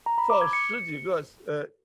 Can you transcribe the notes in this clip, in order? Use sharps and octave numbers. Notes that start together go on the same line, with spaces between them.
A#5
B5
D6
G#6
C#7